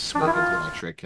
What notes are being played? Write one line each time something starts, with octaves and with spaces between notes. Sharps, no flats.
D4
D#3
E4
F4